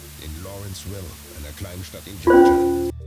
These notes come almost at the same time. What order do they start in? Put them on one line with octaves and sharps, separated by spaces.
F4 C5 C#4